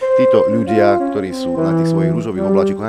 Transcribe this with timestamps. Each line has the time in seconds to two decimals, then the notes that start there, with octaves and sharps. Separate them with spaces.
0.02 C5
0.49 C#4
0.67 F4
1.00 C#4
1.23 C4
1.56 E3
2.35 G3